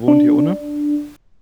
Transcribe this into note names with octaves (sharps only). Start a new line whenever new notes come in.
D4